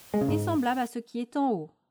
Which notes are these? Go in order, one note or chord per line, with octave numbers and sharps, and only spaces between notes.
G#3
C#3
G#2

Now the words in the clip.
est semblable à ce qui est en haut,